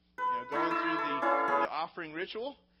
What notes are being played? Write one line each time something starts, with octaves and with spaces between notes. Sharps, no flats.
B4
A3 D#4 E4
E4 D6 E6
A4
C#4 D4 E4 F5
A3 B3 C#4 G#4